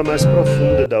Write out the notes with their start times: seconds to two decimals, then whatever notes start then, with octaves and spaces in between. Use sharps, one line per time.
0.05 D#3 C4 D#4
0.20 C#3 E3 G3
0.46 D3 C4
0.70 E2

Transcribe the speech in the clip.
à mais profunda da